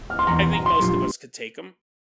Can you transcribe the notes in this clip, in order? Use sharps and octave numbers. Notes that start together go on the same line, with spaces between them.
F6
C6
E1 E2 E3 A#5
A#5
A#5
C6
A#1 A#2 G3